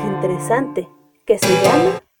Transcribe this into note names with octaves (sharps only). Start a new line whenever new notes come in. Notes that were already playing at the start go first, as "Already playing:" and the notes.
Already playing: D3 F3
E3 G3
D3 F3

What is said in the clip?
interesante que se llama